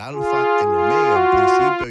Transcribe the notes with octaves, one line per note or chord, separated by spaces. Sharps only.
F4 G#4
F4
F#4